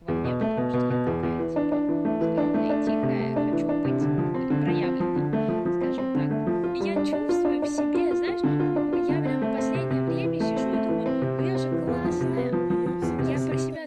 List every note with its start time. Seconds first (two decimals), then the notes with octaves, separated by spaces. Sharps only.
0.08 E2
0.24 B2
0.41 A3
0.57 B2
0.74 B2
0.90 B2
1.07 E2
1.23 E2
1.39 E3
1.56 D4
1.72 D4
1.89 E3
2.05 A3
2.21 E3
2.38 D4
2.54 A3
2.70 D4
2.87 A3
3.03 C3
3.20 A3
3.36 D4
3.52 E3
3.69 D4
3.85 C3
4.01 D3
4.18 F3
4.34 C4
4.50 D3
4.67 F3
4.83 C4
5.00 F3
5.16 D3
5.33 A3
5.48 F3
5.65 F3
5.81 C4
5.98 C4
6.15 D3
6.31 A3
6.47 F3
6.64 F4
6.80 G3
6.96 D4
7.13 D4
7.29 F4
7.45 D4
7.62 D4
7.78 D4
7.95 F4
8.11 F4
8.27 F4
8.44 D3
8.60 F4
8.76 D4
8.93 F4
9.09 D3
9.25 C4
9.42 A3
9.58 C4
9.75 C3
9.91 C3
10.07 E3
10.24 E3
10.40 A3
10.56 C4
10.73 A3
10.89 E3
11.06 C4
11.22 C3
11.38 C3
11.55 C4
11.72 E3
11.87 E2
12.04 F3
12.21 C3
12.37 B3
12.53 F3
12.70 F3
12.86 F3
13.02 E2
13.19 C3
13.35 C3
13.51 C3